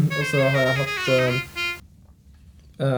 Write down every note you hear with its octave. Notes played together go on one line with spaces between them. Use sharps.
C#5
C5
C5
C#5
C5
A#4
A#4
G#4
G#4
F#4
F4
D#4
F4
F4